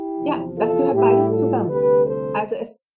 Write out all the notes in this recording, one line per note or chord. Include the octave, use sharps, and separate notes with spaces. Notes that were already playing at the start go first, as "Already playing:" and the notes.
Already playing: E4 G4
E2 C3 F3
F4 A4
A2 G3 E4 G4
F4 A4
D2 C3 G3 G4 B4
A4 C5